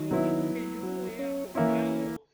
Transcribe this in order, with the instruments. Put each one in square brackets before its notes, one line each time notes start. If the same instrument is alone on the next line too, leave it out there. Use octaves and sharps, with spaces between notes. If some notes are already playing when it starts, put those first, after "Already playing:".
Already playing: [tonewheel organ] D#3 D#4
[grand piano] F#3 B3 E4
[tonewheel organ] F#3 F#4
C#4 C#5
[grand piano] E3 A#3 E4 [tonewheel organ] C#4 C#5